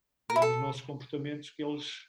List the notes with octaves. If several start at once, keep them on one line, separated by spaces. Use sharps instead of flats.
A#4
E4
A4